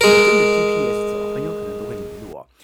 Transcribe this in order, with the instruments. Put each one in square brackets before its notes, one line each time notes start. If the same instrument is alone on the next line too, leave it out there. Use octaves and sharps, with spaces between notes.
[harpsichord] G#3 A#4